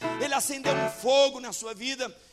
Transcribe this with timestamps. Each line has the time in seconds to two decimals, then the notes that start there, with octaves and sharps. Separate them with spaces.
0.01 B2 A3 E4
0.64 E2 D3 F#3 A3 D4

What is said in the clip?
Ele acendeu um fogo na sua vida,